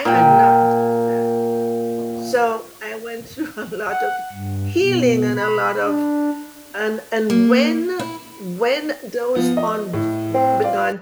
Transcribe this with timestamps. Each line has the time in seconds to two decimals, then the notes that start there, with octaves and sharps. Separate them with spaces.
0.05 A#2 G5
3.89 F#5
4.32 G2
4.80 B2
5.37 B5
5.82 D4
7.30 A#3
7.99 E4
9.35 F3 B3
9.57 D#5
9.93 A2
10.34 C4
10.64 F4 D5